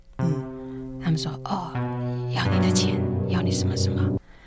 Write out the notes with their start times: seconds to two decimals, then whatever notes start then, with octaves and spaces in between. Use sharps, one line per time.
0.19 C3
1.75 B2
2.45 G2
2.52 F#2